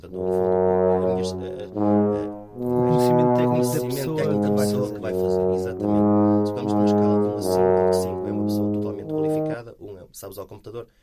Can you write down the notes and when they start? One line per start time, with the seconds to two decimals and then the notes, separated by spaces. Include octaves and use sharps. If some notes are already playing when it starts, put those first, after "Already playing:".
0.11 F#2
1.74 G#2
2.54 B2
4.17 G#2
4.98 F#2
5.79 G#2
6.60 G#2
7.41 F#2
8.22 G#2
9.04 D#3